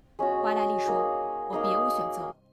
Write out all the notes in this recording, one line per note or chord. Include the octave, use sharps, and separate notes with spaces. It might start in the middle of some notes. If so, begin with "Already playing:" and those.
G#3 C#4 F#4
A#3 D#4 G#4
A#3 D#4 G#4